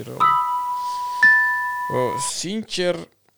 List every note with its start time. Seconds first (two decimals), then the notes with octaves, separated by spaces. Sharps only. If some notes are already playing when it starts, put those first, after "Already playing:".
0.20 B5 D#6 E6
1.23 A6